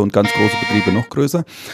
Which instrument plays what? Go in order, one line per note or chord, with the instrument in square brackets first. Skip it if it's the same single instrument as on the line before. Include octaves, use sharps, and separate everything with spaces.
[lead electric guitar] A#3 [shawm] A#4